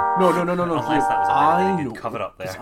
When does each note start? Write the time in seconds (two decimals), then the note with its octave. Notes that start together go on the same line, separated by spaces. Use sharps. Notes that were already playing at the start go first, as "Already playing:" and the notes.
Already playing: G3 A#3 G4 A#4
0.70 D4 A#4 G5